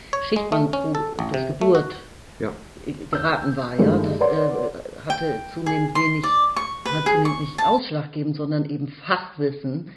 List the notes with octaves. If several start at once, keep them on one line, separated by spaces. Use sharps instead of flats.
C#5
G#3
A3
C#4
A4
A1
C3
A3
F#4
E6 G6
G2 D#3 E3 G#3 A3
A#4 B4 C#5 D5 F#5 C6
G5
G#4
C6
D5
C#6
B4
G#4
C#6
A5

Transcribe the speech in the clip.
Schicht man pro, durch Geburt ja. geraten war, ja, das äh, hatte zunehmend wenig, war zunehmend nicht ausschlaggebend, sondern eben Fachwissen.